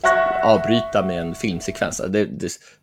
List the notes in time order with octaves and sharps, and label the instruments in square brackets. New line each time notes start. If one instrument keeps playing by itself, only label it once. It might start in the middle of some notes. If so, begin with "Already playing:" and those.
[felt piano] E5 F#5 C#6 F#6 A#6